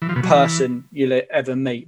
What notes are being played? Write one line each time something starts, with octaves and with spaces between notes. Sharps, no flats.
E3
F3
B2
F#3
E3